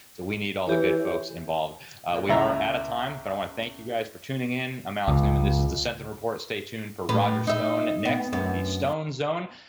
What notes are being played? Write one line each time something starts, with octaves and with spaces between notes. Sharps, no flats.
E3 G4 C#5
C#2 E4 E5 A#5
C#2
A2 B4
D#4 E5
B3
F#2 B3